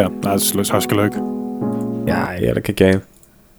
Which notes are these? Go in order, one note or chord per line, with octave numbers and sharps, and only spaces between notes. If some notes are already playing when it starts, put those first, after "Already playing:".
Already playing: G#3 B3 F#4
G#3 B3 F#4
G#3 B3 F#4
G#3 B3 F#4
A#2 G#3 C#4
A#2 G#3 C#4